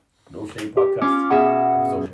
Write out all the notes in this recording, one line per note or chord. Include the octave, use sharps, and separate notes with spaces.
G4
C#4 F4 D6
B2 G#4 E5 F#5